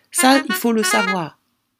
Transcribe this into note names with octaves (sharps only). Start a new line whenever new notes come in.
F4
D#4
F#4
F#4
G#4
A#4
G#4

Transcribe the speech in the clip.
Ça, il faut le savoir.